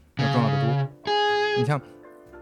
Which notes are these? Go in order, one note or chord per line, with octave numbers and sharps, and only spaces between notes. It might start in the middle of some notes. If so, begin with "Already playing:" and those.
C#3
G#4